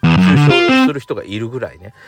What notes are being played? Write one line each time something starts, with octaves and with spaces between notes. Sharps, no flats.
E2
F#2
D3
F4
C4